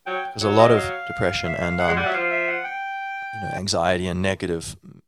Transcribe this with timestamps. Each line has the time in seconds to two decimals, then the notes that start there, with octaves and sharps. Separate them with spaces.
0.06 F#3 G5
0.41 F#3
0.58 D#5
0.76 F5
1.45 E5
1.61 F5
1.79 F#5
1.87 G#3
1.96 G3 F#5
2.05 F#3 E5
2.13 F3 F5
2.30 E5
2.48 F#5
2.64 G5